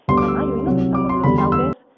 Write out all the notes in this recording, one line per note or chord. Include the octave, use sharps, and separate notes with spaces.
D2 D3 G3 B3 C6
D6
E6
C2 C3 F#3
D6
C6
E2 D3 G3 B5
C6
E6